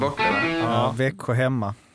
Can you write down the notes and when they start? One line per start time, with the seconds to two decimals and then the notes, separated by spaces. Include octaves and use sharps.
0.19 A3
0.31 C#4
0.42 E3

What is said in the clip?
Borta va? Ja. ja, Växjö hemma.